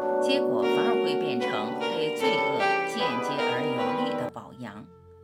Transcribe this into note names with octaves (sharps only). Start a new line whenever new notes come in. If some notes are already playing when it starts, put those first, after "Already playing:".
Already playing: B2 F#3 A3 D4
F#3 A3 C#4 F#4 A#4
D3 G3 A#3 B4
A#4
C#3 E3 G3 A4
G4
G3 B3 D#4 G#4 B4
A#4
D#3 G3 C4 B4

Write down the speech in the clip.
结果反而会变成对罪恶间接而有力的保扬，